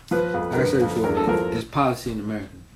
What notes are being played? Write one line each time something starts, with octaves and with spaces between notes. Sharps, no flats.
F3 B4
F2
A#4
D3 B4
F2
E2 A#4
A4
F3 A#4